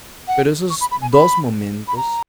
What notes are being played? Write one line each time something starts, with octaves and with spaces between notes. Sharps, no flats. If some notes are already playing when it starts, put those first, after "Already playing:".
F#5
C#6
B5
B5
G#5
B5
B5
A#5